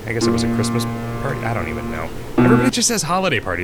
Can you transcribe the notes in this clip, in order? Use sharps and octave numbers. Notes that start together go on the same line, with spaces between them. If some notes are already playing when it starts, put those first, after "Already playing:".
A#2
B2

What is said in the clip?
I guess it was a Christmas party. I don't even know. Everybody just says holiday party.